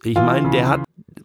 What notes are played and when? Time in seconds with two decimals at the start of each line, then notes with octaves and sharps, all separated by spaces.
0.16 E3 F4 F5
0.44 C#3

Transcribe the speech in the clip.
Ich meine, der hat